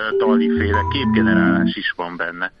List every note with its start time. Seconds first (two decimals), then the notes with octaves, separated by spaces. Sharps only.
0.12 G4
0.26 A#3
0.56 F2
0.74 B5
0.88 A#2
1.04 A3
1.18 E4
1.30 F#3
1.45 C4
1.58 A#3